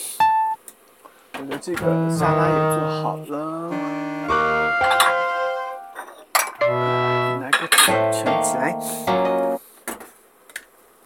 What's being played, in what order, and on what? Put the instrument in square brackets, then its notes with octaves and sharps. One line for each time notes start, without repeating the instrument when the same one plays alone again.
[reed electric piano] A5
[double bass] E3
D#3
[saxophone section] D#3 D4
[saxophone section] D#2 D#4 A#4 [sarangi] F5 [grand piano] C#6 D6 F#6
[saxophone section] C5 [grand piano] G5
[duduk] B2 [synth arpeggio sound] D5 C6 C7 [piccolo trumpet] E5
[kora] A2 A3 B4 C5
D#3 A3 A#3 F5
F#3 A#3 C#4 F4
D#5